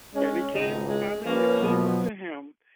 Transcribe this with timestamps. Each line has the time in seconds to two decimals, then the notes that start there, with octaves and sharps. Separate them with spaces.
0.14 G#3 C#4
0.54 G#1 C#2 D#4
0.89 G#3
1.26 F3 A#3 C#4 B4
1.60 B2 F3 F#3 B3